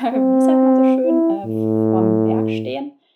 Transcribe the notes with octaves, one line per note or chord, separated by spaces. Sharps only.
C4
E4
A2